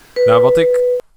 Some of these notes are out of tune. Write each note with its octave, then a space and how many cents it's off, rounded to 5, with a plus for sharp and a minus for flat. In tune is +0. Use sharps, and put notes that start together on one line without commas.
B4 +0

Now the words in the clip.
Nou, wat ik,